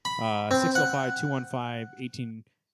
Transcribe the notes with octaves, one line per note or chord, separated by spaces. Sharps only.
B5
C4
F#5